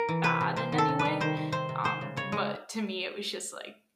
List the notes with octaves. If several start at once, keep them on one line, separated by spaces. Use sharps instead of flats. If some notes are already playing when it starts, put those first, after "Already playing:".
Already playing: A#4
E3
C3 B4
C3
C3 C5
D#3
A4
C3
B4
G3
D#3 C5
D#3
C3 C5
C3
G#3 C5
C#3
C#3 C#5
G#3